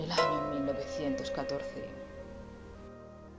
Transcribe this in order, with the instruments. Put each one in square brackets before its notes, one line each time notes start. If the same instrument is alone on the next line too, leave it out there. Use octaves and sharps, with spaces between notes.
[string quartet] C4 C#5 D#5 [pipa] F4 B4 E5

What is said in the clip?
el año 1914,